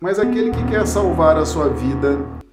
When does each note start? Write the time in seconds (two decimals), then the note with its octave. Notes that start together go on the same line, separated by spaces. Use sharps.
0.23 B3
0.53 D#2 A#2